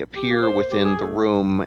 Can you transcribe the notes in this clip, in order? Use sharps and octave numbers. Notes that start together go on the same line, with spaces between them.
G4
A#3
C5
G4
G#4
A3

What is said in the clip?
appear within the room